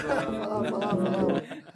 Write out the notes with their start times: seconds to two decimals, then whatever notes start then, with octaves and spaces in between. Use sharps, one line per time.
0.07 D#4 E5
0.28 A3 A4
0.54 G#3 A#3 F#4 G4 A4
0.91 C3 F#3 G3 F4 C#5 D#5
1.20 C#4 E4 G4 G#4 B4 C5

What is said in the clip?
falava, falava, falava.